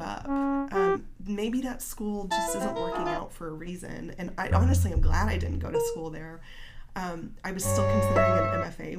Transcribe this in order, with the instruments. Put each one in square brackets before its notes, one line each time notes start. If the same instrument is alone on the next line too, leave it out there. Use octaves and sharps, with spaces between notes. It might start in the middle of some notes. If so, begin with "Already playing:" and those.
[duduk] C#4
G4
[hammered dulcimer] E4 [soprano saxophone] A5
[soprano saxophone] B4
C4
A#4
[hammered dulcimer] D4 F4 G#4
[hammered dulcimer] E4 D#5 [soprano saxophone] F4
[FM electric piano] F2
E2
A#4
[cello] G2 C#5
[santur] E5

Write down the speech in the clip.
up um, maybe that school just isn't working out for a reason and i honestly am glad i didn't go to school there um, I was still considering an MFA